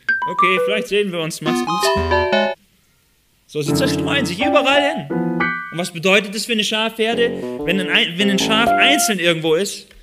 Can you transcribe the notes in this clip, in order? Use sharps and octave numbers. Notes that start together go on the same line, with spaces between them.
G6
B5
D6
B4
B3 F4
G#5 C6 D#6
G4 E5 B5
E2
F#4 D5 A5
G#3 C#5 E5 G#5
F#2 D3 E3
C#4 D5 G5
E5 F#5 G#5
E3 F3 B3 B4
D6 F#6 G6 B6 C#7
F#1
B2
D3
C3
A1
G2 F5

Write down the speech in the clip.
Okay, vielleicht sehen wir uns, mach's gut. So, sie zerstreuen sich überall hin. Und was bedeutet das für eine Schafherde? Wenn ein, wenn ein Schaf einzeln irgendwo ist,